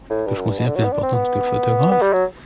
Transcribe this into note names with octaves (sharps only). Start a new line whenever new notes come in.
A2
G2
F#2
G2
B2
D3
F#3
B3
D4
C4
B3
B3
G3
F#3